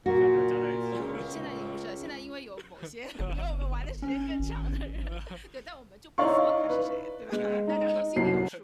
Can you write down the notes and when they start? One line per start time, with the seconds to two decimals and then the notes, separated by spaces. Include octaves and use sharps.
0.06 A#2 F#4
0.99 C#2
3.19 G1
4.02 C#4
4.39 G#1
6.18 D#4 E4 C#5 D5 F5 C#6
6.69 B4
7.32 G#3
7.67 D#4
8.16 C2 F#2 C7